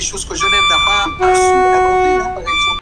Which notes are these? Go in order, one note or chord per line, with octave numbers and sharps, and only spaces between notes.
D6
F#4
D6